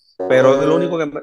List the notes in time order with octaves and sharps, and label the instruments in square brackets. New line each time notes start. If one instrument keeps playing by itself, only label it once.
[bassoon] F#2
A2
C#3